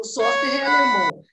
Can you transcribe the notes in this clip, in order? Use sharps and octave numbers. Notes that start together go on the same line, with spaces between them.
C#5
F#5 B5